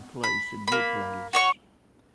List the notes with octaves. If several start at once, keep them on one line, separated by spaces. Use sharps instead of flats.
B5
A#3 B5
F#4 C#5 C#6